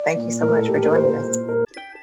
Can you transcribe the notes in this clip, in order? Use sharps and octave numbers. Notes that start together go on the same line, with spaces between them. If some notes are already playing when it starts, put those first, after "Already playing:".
Already playing: D5
A#2
A2 A#4
A4
A2 G4
A#4
A#2 C5
A#2
A#2 A#4